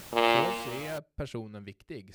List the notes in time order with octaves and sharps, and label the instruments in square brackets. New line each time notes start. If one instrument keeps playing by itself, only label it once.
[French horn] A#2